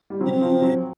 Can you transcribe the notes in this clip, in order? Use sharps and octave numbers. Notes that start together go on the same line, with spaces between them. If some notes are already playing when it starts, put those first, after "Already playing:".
G3
F#3 C4
F3
F#3